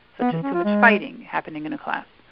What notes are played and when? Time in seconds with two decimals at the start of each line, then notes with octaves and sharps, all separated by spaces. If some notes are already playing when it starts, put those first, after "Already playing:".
0.21 B3
0.32 E3
0.43 C#4
0.54 F4
0.65 G#3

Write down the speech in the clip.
such as too much fighting happening in a class,